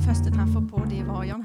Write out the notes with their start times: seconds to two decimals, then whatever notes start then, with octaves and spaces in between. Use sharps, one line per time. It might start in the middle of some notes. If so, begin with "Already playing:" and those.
Already playing: F2 D3
0.11 A#3
0.32 A3
0.77 C#2 C#3 A3
0.99 A#3